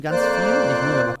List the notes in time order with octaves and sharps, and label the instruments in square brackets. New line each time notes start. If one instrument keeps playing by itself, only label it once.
[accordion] F2 A#3 C5 D5 F#6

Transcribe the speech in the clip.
ganz viel, nicht nur, wir haben auch